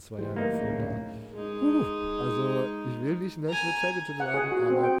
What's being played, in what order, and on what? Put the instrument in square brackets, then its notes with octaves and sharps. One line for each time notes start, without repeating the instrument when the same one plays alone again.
[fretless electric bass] F#1 E3 G3 [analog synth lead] C5
[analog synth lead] A3 [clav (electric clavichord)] A#3 D#4
[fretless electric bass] D1 A#1 C#3
[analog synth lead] A2
[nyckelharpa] G#3 D#4
G#5 A#5
[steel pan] F#5
G#4
F#4
C4
G5